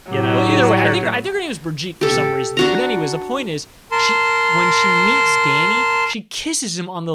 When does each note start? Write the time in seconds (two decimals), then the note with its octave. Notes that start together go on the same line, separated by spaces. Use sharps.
0.11 A2 F#3 G4
2.01 G4 A4
2.57 D4 F#4 A#5
3.92 A#4 A5 C6